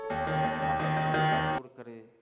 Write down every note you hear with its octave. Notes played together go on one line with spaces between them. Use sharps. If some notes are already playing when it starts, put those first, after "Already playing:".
Already playing: A4 C#5
D#2
D#3
D#2
D#2
D#3
D#3
D#3
D#2